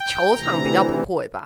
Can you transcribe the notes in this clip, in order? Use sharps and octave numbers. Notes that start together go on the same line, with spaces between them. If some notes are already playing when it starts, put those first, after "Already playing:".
Already playing: G5
D2 C3 E3 A#5